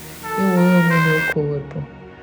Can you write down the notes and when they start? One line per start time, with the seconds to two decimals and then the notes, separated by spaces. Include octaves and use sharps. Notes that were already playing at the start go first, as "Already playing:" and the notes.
0.24 A4
0.57 A#4
0.90 C5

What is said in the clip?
Eu amo o meu corpo